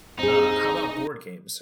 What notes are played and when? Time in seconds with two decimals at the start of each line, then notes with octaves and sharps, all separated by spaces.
0.19 C4 D#4 G#4